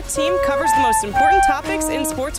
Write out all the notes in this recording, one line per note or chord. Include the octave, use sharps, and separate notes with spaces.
C#5
A5
G5
D#4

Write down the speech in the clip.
team covers the most important topics in sports